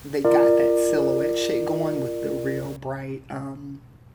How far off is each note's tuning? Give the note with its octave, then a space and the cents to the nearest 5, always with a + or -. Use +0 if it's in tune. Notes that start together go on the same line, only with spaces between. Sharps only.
F4 -20 A#4 -10 D5 +25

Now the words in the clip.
They got that silhouette shit going with the real bright, um,